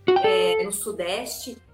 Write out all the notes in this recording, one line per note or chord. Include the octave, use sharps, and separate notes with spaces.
F#4
G5
A4